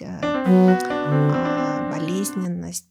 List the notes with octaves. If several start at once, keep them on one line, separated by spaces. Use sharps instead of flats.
D4
C4
F#3 B3
F#4
D4
D3
C4
C4
D4
C4